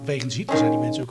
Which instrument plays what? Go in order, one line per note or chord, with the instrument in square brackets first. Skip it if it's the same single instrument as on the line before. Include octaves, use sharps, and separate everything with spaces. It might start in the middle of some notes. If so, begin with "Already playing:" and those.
Already playing: [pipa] C#3
D#3 G#3 C#4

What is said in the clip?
wegens Hitler zijn die mensen ook